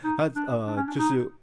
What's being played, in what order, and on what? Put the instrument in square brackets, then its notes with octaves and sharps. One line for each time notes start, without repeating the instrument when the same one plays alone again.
[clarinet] D#4
D4
D4
C#4
D4
D#4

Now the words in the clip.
那呃，呃就是。